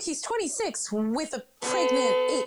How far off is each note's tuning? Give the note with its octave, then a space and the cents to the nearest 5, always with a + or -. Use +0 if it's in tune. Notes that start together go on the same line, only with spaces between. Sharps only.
B3 +45 A4 +0